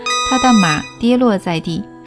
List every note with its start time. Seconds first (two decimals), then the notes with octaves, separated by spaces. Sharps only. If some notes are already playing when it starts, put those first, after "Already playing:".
0.06 D#6 B6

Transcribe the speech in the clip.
他的马跌落在地。